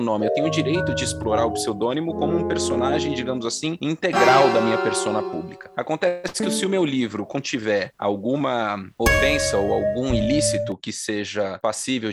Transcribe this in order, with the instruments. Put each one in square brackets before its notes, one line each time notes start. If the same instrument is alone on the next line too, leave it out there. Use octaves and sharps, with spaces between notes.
[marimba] G4 A4 A#4 C#5 D#5 F5
G#2 D#3 C4 C#6
E2 A2 D#4 C#5 A#5 F#6
D#4 G#4 F5 F#5
[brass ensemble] F2 G#3
[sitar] F#3 F4 G4
[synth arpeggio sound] A3 D4
[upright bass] E2 C3 [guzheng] C#5 [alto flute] D#5
[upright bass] A2 [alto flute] D5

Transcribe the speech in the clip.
nome. Eu tenho o direito de explorar o pseudônimo como um personagem, digamos assim, integral da minha persona pública. Acontece que se o meu livro contiver alguma ofensa ou algum ilícito que seja passível